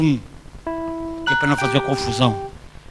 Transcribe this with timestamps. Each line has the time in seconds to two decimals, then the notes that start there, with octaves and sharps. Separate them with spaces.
0.67 E4
1.26 A#5 F#6 F#7
1.58 G4 G5